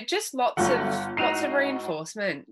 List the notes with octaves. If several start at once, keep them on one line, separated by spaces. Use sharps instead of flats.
G1 D3 F#3 A3 F4 F#5
G#2 D#4 F#4 C7 D#7 F7